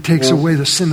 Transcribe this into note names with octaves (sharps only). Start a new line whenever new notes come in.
C3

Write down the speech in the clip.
takes away the sin